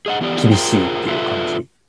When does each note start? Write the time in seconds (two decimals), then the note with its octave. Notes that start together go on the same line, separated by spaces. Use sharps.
0.06 G#4 D#5 F#5
0.21 E3 B3 G4 D5
0.51 F4 G#4 A#4 C5 G5
1.07 F4 A4 B4 E5